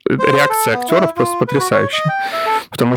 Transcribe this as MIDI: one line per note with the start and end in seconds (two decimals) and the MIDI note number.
0.19 0.48 72
0.50 0.67 69
0.73 0.87 59
0.89 1.09 64
1.17 1.40 65
1.48 1.59 71
1.60 1.68 66
1.73 1.87 73
1.93 2.08 75
2.09 2.27 79
2.33 2.45 76
2.46 2.57 69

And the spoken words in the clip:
реакция актеров просто потрясающая. Потому